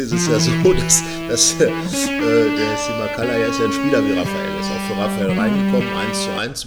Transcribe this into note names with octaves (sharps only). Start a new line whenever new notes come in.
F3
D#3
E3
E3
E3
C#4
C#4
D4
C#4
G3
F#3
A3
G#3
G3
G3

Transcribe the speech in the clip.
ist es ja so, dass, dass äh, der Simakala ja ist ja ein Spieler wie Raphael, ist auch für Raphael reingekommen, 1 zu 1